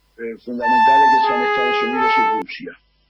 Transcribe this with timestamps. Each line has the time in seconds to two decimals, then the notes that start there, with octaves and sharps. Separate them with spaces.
0.62 A5
1.22 G#4
1.93 A4